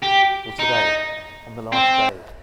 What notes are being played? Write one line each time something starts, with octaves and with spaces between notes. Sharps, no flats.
G4
D#4
C4